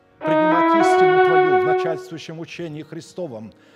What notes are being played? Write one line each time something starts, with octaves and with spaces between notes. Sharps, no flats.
D#4
E4
F#4